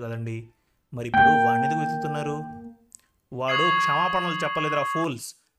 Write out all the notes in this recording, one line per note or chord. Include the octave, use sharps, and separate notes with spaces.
A#3 G5 G6
C#6 D#6 G#6 C7 F#7